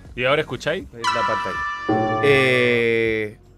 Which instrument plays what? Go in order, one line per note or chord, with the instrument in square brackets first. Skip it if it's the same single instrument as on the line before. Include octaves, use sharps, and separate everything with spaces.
[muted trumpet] D5 [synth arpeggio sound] B5 E6
[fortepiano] A2